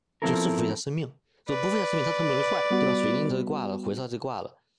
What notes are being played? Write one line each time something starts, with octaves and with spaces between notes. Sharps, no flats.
F3 B3 C4 E4 A4 A#4
B4 D5
G3 B3 F#4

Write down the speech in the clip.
就是否赋予它生命，如果不赋予它生命，它特别容易坏，对吧？水灵它就挂了，火烧就挂了，